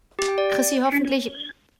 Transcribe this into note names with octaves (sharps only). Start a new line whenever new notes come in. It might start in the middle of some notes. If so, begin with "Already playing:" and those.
G4
G5
D5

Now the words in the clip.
Chrissy, hoffentlich.